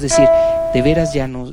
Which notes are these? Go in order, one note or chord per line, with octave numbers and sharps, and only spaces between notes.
E4 E5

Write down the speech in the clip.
decir, de veras ya no,